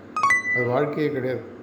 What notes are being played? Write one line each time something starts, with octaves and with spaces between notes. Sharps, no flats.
D#6
C#6
B6